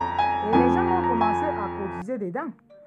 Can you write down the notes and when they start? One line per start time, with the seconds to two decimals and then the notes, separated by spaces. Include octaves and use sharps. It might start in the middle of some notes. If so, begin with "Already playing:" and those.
Already playing: F2 A#5
0.18 G#5
0.52 F2 F3 G#5
0.87 A#5
1.04 A#5
1.21 G#5